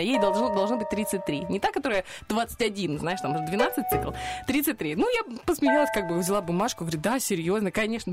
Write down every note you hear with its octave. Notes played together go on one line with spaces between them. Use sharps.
D5 D#5 A#5
F#5
B4 D5 G5
C2 A#2 G#4
E5 A5 G6 B6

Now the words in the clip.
Ей должно, должно быть 33. Не та, которая 21, знаешь, там 12 цикл. 33. Ну, я посмеялась, как бы взяла бумажку, говорю, да, серьезно, конечно.